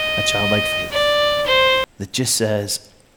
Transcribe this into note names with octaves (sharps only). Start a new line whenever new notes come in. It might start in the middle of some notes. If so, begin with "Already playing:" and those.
Already playing: D#5
D5
C5